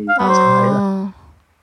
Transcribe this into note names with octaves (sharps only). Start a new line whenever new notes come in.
F5
B3
C5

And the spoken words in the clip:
thì sẽ thấy là à.